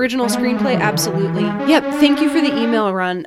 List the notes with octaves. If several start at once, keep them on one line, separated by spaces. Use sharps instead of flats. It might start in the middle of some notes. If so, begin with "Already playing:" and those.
G#3
B3
A3
G#3
F#3
E3
D3
E3
E3
G#3
C#4
C#4
D4
C#4
D4
C#4
D4
C#4
D4